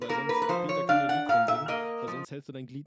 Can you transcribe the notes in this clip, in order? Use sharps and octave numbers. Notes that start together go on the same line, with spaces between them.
B4
A#3 A#4
B4
B4
F3 C5
C#5
D4 F5
F#5
A#2 F5
E5
A#3 D#5
F3